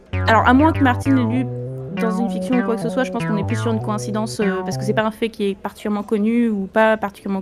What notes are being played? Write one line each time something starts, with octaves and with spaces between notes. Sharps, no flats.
F#2
G2
E2
F#2
G2
A2
B2
C3
E3
F#3
G3
F#3
F#3
G3
E3
F#3
E3
G2
A2
B2
F#3
C3